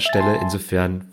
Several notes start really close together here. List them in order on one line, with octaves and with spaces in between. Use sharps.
E5 A6 G#5 A5 C6